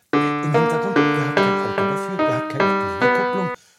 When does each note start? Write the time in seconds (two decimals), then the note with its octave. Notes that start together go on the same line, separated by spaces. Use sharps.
0.13 D3
0.54 A#3
0.96 D3
1.37 G3
1.78 G3
2.19 D#4
2.60 G3
3.01 B3